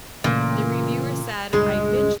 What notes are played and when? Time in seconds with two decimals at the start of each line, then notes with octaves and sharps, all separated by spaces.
0.24 A#2 C#3 E3 A3
1.53 C#2 G2 A#2 G#3